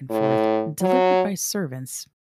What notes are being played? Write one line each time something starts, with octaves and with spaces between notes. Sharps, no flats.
A2
F#3